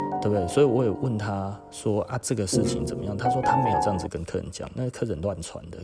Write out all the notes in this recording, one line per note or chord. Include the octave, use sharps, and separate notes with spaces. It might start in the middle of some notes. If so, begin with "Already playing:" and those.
Already playing: D3 G3 A#5
F#5
F5
D2 C3 F3 A#3
F#5
G#5
A5
A5
G#5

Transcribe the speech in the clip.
对不对？所以我也问他说啊，这个事情怎么样？他说他没有这样子跟客人讲，那个客人乱传的。